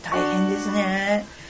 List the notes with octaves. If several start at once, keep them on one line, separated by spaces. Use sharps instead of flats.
D4 F#4 C#6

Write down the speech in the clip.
大変ですね。